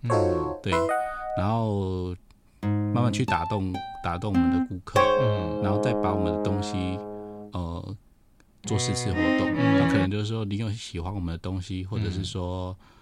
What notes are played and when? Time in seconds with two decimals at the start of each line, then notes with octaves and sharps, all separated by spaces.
0.10 D#4 F4 F#4 A4 C5 C#5
0.72 E4 B4 E5 C6
0.89 D#5 F#5
2.63 G#2
3.28 A5
3.74 G5
4.34 C4
4.96 G#2 C5 C#5 G5
8.66 B2
9.14 C4 D#4
9.52 E3 C#4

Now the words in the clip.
嗯，对，然后慢慢去打动打动我们的顾客，嗯，然后再把我们的东西呃做试吃活动。嗯，那可能就是说你有喜欢我们的东西，或者是说